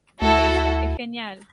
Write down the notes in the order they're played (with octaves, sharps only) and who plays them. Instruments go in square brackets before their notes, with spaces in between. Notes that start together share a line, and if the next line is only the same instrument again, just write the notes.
[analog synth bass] D2 [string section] E4 F#4 A4